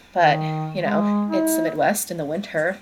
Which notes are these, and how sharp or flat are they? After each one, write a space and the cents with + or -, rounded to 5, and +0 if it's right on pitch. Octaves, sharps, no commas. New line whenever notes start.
D#3 +5
G#3 -10
E4 -45